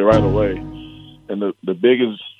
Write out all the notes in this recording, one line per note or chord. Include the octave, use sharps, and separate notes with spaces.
G#1 G#2 D3 B3 D#4